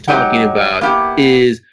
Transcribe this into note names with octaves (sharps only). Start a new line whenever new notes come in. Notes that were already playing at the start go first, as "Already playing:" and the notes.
F#3 G#3 D#4 G4 F#5
A#3 B3 E4 G4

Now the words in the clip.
talking about is